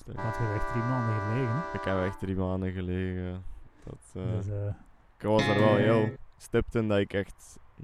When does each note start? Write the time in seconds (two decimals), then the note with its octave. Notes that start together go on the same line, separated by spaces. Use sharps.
0.17 D4 E4 G4
5.38 C3 C#4 F4
5.58 E2 A#2 F#3